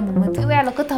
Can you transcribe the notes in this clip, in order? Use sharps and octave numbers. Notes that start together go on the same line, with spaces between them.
F#3
F3
A#2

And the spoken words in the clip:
مامتها. وعلاقتها